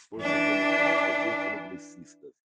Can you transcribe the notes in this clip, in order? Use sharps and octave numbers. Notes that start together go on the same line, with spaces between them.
E3 D4